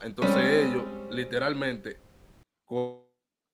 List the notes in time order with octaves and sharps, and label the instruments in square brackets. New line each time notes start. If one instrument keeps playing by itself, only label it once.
[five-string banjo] G3 G#3 C4 C#4 G4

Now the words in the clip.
Entonces ellos literalmente con